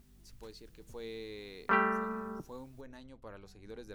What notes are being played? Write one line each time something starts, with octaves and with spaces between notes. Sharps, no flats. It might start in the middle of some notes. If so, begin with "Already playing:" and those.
G3 A3 G4